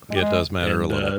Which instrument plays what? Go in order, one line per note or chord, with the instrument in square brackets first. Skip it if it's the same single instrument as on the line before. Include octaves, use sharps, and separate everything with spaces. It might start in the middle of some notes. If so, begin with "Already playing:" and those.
[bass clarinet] G#3
G4
G#3